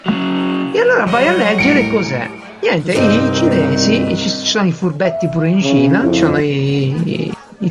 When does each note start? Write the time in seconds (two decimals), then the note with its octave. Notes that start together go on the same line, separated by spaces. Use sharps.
0.06 C#3 F#3
1.07 F#3 G3 C#5 D#5
1.58 A2 A#4 C#7 D7
2.95 C2 G2 D#3 C4 D#4
5.05 E5
5.63 C#3
6.03 F2 E4 F4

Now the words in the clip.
E allora vai a leggere cos'è. Niente, i cinesi, ci sono i furbetti pure in Cina, ci sono i, i, i